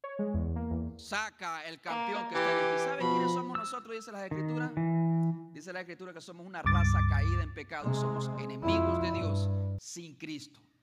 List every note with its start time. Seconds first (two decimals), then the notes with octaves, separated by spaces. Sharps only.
0.04 C#5
0.19 G#3
0.34 E2
0.56 A#3
0.71 E2
1.88 A#3
2.34 E3 G4
3.00 B2 F3 B5
3.55 E6
4.31 D#3
4.77 E3
6.65 C#2 G2 D6 A6
7.82 C3 G#3
8.63 F2 E4
9.16 G2